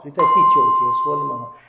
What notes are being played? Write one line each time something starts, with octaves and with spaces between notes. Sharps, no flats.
C6